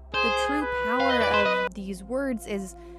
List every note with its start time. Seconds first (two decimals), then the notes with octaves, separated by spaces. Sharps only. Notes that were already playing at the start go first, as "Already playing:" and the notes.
0.14 G#4 C5
0.62 B4
1.00 F5
1.10 D#5
1.22 D5
1.34 C5
1.46 D#5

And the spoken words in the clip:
The true power of these words is